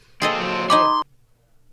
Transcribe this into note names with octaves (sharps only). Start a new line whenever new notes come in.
A#2 C4 G#4 A4 D#5
D#4 G#5 B5 C6 D6